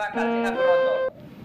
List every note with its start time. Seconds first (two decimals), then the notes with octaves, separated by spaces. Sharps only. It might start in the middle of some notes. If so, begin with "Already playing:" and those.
0.14 A#3
0.58 C5